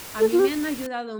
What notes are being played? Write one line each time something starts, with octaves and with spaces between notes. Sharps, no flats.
A4
F4
G4